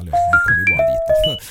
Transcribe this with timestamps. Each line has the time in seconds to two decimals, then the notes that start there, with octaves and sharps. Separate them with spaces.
0.13 F5
0.33 F6
0.48 G#6
0.67 D7
0.79 E5
1.09 D#5
1.24 F#7